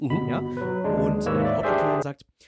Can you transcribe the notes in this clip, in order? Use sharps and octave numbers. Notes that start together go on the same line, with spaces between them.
G1 B2 B5
F#3 B4
D#2 G#3 D4
D#2 G#2 A#3 B4 C#5 E6
D5 E5
D4 G4 G#4 C5 E5